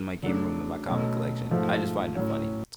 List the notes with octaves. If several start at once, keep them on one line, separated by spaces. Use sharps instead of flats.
C#3 F#3 A3 D4
B2 F#3 A3 C#4
G#2 F3 A3
A2 F#3 C#4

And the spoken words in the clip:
in my game room in my comic collection. I just find it funny. It's